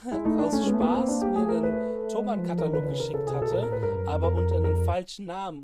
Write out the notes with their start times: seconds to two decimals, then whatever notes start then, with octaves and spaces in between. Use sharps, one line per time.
0.12 G#3 E4
0.25 A3 D#4
0.39 D4
0.53 A3 C#4
0.63 G#3 B3
0.74 A3
0.81 A#3 B3
0.94 C4
1.08 D4
1.22 G4
1.35 A3 G#4
1.49 A#4
1.63 B4
2.17 G#3
2.38 F3
2.58 E3 A#4
2.69 D#3 B4
2.80 D3
2.86 C#3 B4
3.00 A#4
3.14 C#3 A4
3.27 C3 G#4
3.42 B2 A4
3.52 A#4
3.55 A#2
3.63 A#4
3.69 A2 B4
3.83 G2 A#4
3.96 F#2
4.10 F2
4.24 A#4
4.37 A#4
4.51 A#4
4.64 A#4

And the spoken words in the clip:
aus Spaß mir einen Thomann-Katalog geschickt hatte, aber unter einem falschen Namen.